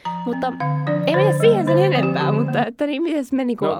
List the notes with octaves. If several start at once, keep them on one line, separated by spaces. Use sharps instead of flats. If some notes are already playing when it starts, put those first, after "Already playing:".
F3 A#5
C4
D3 F5
F3 D4 D5
D3 C5
G3 A#3
D3 C5
F3 C4
G4
D3 G4
A#3